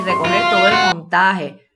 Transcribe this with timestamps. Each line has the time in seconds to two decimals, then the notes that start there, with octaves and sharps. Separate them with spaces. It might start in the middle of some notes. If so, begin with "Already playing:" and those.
Already playing: C#6
0.09 C6
0.25 F4
0.72 F#4 C6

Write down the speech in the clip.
recoger todo el montaje.